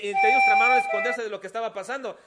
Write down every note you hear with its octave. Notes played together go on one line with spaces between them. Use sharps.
G5
E5